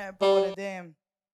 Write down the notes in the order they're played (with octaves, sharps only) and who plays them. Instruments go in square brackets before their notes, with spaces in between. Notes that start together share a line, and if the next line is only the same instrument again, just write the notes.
[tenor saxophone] G3